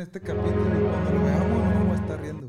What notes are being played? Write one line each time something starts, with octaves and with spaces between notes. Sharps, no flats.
E2 G#2 F#3 G#3